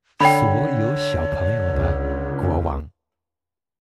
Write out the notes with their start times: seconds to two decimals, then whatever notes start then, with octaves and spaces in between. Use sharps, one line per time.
0.21 D3 C#5 G5 B5
1.69 C#2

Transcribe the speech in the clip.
所有小朋友的国王。